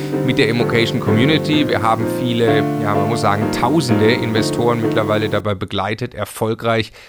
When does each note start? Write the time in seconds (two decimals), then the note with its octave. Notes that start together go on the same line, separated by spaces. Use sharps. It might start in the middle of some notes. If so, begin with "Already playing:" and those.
Already playing: D3 G3 C4 D#4
0.12 D3 G3 C4 D#4
0.60 G2 D3 F3 A3 C4
1.06 G2 D3 F3 A3 C4
1.52 A#2 F3 C4 D#4
2.00 A#2 F3 C4 D#4
2.47 D3 A3 D4 F4
2.94 D3 A3 D4 F4
3.41 G2 F3 A#3 D#4
3.89 G2 F3 A#3 D#4
4.36 D3 F3 A3 D#4
4.83 D3 F3 A3 D#4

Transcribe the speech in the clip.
mit der Immocation Community. Wir haben viele, ja, man muss sagen, tausende Investoren mittlerweile dabei begleitet, erfolgreich